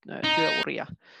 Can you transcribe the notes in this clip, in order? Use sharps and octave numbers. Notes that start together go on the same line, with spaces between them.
D#4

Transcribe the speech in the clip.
työuria